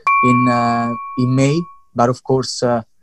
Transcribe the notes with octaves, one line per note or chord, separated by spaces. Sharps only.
C#6 D7